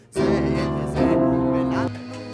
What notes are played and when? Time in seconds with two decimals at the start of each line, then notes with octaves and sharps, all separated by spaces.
0.16 D2 C3 E3 G3
0.97 C2 C3 F3 C4 E4